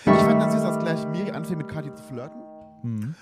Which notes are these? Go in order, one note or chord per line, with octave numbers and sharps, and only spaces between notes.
D#3 G3 A3 E5 C#6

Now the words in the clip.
Ich fand dann süß, dass gleich Miri anfing mit Kathi zu flirten. Mhm.